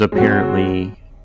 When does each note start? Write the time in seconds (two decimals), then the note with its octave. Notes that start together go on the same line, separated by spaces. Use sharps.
0.12 G#3
0.15 F#3
0.18 F#4
0.21 C4